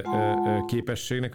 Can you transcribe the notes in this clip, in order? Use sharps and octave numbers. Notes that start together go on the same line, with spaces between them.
G#3 F4 F#5 A5 C6